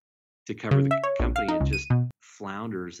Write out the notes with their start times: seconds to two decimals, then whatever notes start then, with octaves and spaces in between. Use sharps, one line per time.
0.71 C#3
0.91 E5
1.04 C#5
1.20 A#1
1.36 F5
1.48 D#4
1.61 C#2
1.73 D#7
1.90 B2